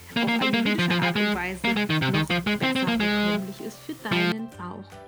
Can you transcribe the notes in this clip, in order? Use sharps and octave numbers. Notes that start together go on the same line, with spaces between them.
A#3
A#3
C4
A#3
G#3
F3
F3
F3
G#3
A#3
G#3
D#3
C3
D#3
F3
G#3
C4
C4
A#3
G#3
F3